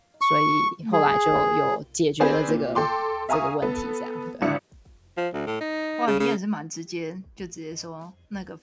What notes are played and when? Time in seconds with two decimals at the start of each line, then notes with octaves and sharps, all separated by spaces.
0.21 C#6
0.93 G#4
2.20 C4 G#4 B4 C5 D5
2.48 A#2
2.75 A4 G5 C6 D6
3.29 E5 F5 G#5 A#5 C#6 D#6
3.62 B3 A4
4.42 G#1 D3 E4 C#7
5.17 F3
5.34 D2
5.46 A2
5.61 D#4
6.07 C#3
6.20 C#3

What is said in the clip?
所以后来就有解决了这个这个问题，这样对啊。哇，你也是蛮直接，就直接说那个。